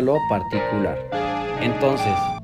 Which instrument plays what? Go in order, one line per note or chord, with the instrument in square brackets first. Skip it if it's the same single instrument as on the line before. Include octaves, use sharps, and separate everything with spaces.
[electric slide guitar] A#5
[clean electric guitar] A#4 D5 A#5 [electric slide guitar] C5
[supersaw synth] D4 G#4 [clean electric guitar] F5
[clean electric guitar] C2 D#4
[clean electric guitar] B1 G5 [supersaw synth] D6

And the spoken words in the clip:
lo particular. Entonces,